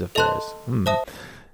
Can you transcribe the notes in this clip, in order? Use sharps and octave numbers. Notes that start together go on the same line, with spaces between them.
A4 D#5 A5 C6 F#6
C5 E5 A5 D#6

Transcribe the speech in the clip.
affairs. Hmm,